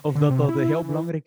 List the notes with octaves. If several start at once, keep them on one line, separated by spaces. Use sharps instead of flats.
D3
C3
E4
E3